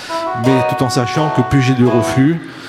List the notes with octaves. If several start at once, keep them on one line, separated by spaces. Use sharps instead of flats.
E4
E4
F#4
D#3 F#3 B3 D#4 F#4
A2 E3 A3 D#4
G#4
A2 E3 B3 E4 F#4
F#4